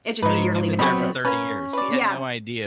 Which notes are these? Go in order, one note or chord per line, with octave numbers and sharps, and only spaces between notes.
G#2 F3 D#4 B4
F#3 B3 C4 B5 C#6
A#3 C#4 B4
B4 D5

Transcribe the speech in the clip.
It's just so easier to leave it, it as for is. Thirty years. yeah, no idea.